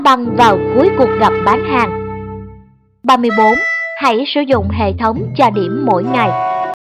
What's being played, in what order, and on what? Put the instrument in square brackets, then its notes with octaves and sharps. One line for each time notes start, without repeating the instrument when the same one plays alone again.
[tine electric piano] C2 G2 [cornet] A4
[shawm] E5
[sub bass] F2
[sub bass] B2 [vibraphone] A3
[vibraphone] E4 G4
[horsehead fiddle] F#4 [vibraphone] C#5 E5 B5